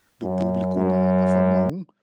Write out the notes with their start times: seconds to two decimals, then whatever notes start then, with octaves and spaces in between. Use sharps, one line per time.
0.23 F#2
0.76 F#2